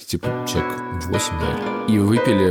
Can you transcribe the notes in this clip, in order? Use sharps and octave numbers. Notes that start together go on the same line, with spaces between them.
B2 D4
E4 F#4 C#5
D4 E4 D5 D#5
G#3 A#3 B3
F4 D5
D#4 B4 C5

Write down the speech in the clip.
типа, человек 8, наверное и выпили